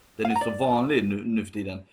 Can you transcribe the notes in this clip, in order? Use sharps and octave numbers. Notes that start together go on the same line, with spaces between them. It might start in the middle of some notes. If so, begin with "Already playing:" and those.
F5
F#5
A#5
D5